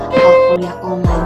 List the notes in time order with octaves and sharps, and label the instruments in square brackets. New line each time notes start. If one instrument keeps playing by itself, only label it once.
[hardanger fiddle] C5